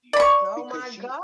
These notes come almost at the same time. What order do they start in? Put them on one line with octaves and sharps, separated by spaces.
D5 B5 C#6